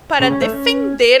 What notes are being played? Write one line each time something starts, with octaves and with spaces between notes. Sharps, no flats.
C#3
C#4
A3
C#4